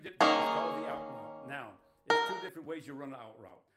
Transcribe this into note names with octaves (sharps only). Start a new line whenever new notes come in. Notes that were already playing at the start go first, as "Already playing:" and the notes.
D#3 A#3 C#4 G#4
A#4